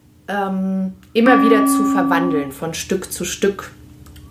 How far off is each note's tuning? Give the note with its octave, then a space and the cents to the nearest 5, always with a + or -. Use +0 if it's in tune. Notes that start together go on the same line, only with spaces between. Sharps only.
C#4 -20 D6 -30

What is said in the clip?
ähm, immer wieder zu verwandeln, von Stück zu Stück.